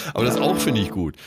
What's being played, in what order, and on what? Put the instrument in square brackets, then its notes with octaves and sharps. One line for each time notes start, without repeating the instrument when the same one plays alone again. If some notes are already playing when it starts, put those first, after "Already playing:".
[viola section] D3 E3 [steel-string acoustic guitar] A3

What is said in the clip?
Aber ja. das auch finde ich gut.